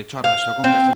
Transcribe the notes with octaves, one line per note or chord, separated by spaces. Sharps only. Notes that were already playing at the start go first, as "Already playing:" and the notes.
F5
C4